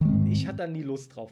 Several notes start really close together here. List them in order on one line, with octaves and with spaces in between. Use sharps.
D#3 G#3 C4 G#2